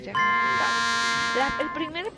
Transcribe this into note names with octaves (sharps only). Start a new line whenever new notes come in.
A#3 C6 A6 C7